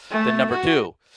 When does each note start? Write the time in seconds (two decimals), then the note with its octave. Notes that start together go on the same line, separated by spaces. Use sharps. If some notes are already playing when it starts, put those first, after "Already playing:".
0.11 A3
0.51 F#4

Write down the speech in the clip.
Then number two,